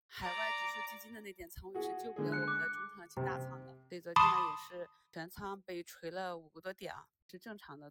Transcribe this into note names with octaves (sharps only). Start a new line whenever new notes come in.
D5 A#5
F#4 G#4
D3 G#3 G#4
F#6 C#7
D6
C3
A5 B5 C6 D6 D#6